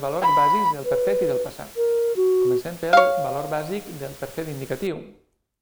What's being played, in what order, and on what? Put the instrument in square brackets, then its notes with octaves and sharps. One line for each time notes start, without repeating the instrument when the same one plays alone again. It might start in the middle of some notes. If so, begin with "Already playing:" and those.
[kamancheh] B5
[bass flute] B4
A#4
F#4
[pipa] C#5 F5